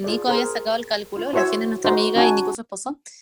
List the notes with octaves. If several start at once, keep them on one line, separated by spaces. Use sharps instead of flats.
F4 G#4 D5
G#4 A#4 C5
F4
E4 F#4 C5 C#5 E5 E6
D#4 F#4 C5 D#5
C#4 D#4 F#4 G#5 A5